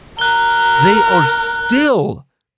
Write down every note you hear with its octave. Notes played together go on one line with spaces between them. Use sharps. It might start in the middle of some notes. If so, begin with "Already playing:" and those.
A#4 F#6 G7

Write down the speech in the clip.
They are still